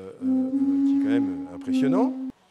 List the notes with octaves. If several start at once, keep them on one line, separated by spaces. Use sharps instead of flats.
C4
C#4
C4